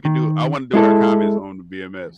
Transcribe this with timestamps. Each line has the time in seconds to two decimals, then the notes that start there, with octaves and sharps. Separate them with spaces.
0.05 D#3
0.73 G#3 E4 A4